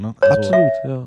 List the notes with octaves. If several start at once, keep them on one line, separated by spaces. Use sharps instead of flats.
C#5
E5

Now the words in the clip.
Ne? Also Absolut, ja.